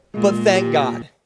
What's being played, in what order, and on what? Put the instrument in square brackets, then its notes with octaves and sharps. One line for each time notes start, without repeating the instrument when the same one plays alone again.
[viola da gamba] A#2 [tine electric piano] G#3
[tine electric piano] G4